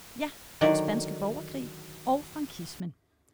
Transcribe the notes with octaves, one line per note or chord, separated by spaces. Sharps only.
D3 D#3 F#3 D5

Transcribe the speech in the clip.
ja, den spanske borgerkrig og frankismen.